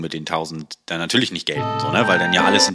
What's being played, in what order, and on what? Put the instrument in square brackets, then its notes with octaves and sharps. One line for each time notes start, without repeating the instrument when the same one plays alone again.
[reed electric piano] A2 C3 [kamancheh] A4 D#5
[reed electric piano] A3 [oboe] G5 [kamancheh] A#5
[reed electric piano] G#3 A#3 [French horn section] C4 C#4 [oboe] A4 [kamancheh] B4 D5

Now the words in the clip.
mit den 1000 dann natürlich nicht gelten, so, ne? Weil dann ja alles in